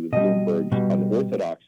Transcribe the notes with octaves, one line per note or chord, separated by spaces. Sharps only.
B2 G3 D#5
B2 G3